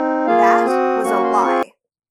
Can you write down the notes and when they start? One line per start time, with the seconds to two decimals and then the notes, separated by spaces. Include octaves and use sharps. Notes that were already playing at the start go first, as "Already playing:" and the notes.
Already playing: C4 D#4
0.27 A#3 F4 G#4 F5
0.66 C4 F#4 D#6
1.04 A#3 C#4 F#4 C#6
1.24 C6
1.43 C4 F4 G#4 C#6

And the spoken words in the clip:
that was a lie.